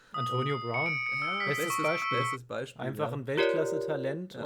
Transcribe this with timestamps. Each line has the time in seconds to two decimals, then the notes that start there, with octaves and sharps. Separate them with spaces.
0.14 D#6
0.50 C7
0.74 C#7
0.86 D7
1.06 C#7
1.22 E6
1.40 B6
1.70 C#6
1.84 D7
2.02 E6
3.37 F4 G4 A#4 C#5 D5